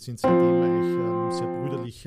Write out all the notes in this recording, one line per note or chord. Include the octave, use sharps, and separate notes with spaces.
F3 C4